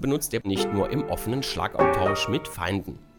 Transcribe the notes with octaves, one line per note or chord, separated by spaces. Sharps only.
G3 F4 A4
E2 C#4 G4 C#5
A#4 D#5 C#6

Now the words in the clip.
benutzt er nicht nur im offenen Schlagabtausch mit Feinden.